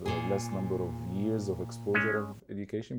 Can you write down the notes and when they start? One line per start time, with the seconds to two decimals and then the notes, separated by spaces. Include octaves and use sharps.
0.06 A#2 G#4
1.94 G#3 C#4